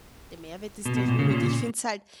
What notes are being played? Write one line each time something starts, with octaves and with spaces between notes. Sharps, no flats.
B2
B2
A#2
C#3
A#2